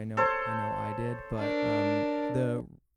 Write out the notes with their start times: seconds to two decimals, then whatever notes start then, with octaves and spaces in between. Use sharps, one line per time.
0.17 A4 C5 C#5
1.38 D4 A#4